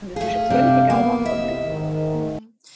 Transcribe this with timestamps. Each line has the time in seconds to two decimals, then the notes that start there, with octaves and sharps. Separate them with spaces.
0.16 A3 G#4 F5
0.50 C3 G3 D4
0.90 A#3 B3
1.25 C3 E4 D#5 E5
1.65 G#2 D#3